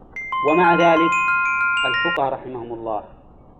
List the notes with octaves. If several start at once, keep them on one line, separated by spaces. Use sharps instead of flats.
C7
C6
D#7
F6
C7
C6
D#7
F6
D7
F6
F7
A#6